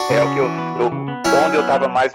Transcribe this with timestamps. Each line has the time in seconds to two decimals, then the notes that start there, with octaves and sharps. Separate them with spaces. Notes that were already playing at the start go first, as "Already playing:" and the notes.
Already playing: D4 F#4
0.10 C#3
0.26 C#4
0.42 E3
0.58 B3
0.76 E3
0.92 C#3
1.08 B3
1.25 F#3 C#4 E4
1.40 F#3
1.58 B3
1.73 F#3